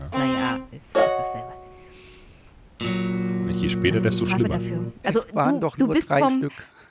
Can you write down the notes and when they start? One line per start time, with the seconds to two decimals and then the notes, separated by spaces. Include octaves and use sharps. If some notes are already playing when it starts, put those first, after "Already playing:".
0.13 C4
0.95 F#4 C#5 D#5 E5 F#5
2.81 A#2 F#3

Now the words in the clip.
Naja, ist fast dasselbe. Je später, Also desto schlimmer. Dafür. Also es waren du, doch du nur bist drei vom, Stück.